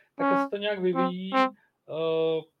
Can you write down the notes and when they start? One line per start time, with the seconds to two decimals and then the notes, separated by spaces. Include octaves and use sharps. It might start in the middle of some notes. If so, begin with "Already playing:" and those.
0.20 C#4
0.95 C4
1.33 C4